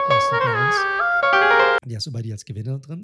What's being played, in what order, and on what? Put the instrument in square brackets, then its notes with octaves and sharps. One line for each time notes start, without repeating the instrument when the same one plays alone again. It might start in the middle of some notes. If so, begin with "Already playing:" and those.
Already playing: [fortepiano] C#5
C#5
[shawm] A#4
C5
A#4
G#4
G4
F5
[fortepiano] C#5 [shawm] F5
[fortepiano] G4
G#4
A#4
C5